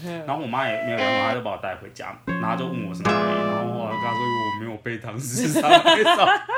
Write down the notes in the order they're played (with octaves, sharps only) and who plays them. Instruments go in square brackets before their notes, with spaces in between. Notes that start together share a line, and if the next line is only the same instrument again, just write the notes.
[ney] E5
[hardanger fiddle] C4
[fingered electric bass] F3 C#4 [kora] C5 C#5
[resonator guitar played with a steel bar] A#2 E5 [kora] G#3 B3 F4 [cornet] D5
[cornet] B5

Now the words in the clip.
然后我妈也没有讲什么，她就把我带回家，然后就问我什么原因，然后我跟她说因为我没有背唐诗三百首，